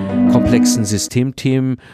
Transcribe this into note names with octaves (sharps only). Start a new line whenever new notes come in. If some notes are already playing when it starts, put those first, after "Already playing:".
Already playing: G2
B3
D#4
B3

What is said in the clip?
komplexen Systemthemen